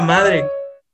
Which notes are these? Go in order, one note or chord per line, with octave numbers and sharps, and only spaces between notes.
F#5
E6
D#5
C#5